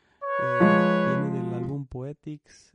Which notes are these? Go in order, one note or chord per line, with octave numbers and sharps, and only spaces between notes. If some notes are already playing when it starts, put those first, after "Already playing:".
B4 C#5
F3 G#3